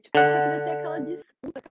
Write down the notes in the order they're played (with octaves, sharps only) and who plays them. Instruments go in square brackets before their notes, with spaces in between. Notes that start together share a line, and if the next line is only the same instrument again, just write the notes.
[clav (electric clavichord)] D3 F#5